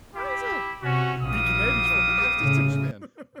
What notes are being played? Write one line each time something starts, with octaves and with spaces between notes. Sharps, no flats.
E4 G4
C3 C#4 F#4
A#1 G3 F5 D#6
A2 C#3